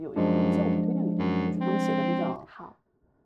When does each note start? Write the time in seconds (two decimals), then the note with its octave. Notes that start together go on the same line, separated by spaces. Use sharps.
0.16 F#2 F3 G#3 D4
1.19 F#2
1.61 C4